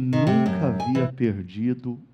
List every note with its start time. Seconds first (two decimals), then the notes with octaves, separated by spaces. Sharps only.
0.13 D#3
0.27 C3
0.46 F#2
0.80 G#5
0.95 E3